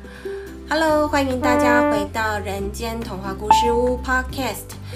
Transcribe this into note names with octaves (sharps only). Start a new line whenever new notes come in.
D4
A5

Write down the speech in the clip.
Hello，欢迎大家回到人间童话故事屋 Podcast，